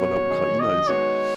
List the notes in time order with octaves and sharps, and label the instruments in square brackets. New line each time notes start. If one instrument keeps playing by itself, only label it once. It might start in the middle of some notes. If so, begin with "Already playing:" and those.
Already playing: [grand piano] B2 F#3 C#4 F#4 [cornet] C#5
[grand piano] D#3 F#3 D#4 G#4
[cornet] D#5
[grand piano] G#3 B3 D#4 F#4 [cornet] C#5